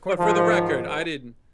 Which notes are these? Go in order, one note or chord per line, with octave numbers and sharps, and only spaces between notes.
G#2 D#3 F3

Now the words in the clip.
but for the record, I didn't.